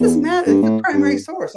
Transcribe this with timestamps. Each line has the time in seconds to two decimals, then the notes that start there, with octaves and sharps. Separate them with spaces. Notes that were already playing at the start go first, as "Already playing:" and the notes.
Already playing: E2
0.47 G2
0.63 A2
0.93 G2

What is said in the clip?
doesn't matter. It's the primary source.